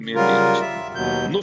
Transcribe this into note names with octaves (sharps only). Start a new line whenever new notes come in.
C#3 F#3 G3 F4 A#4
E5
D#2 B2 F#3 G6